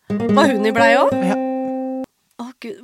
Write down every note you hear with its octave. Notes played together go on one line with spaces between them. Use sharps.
G#3
A#3
G#3
C4
C#4
C4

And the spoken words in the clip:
Var hun i bleie òg? Ja. Oh, Gud.